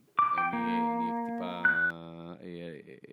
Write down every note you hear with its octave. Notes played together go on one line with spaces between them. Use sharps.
D6
G5
A#3
F#6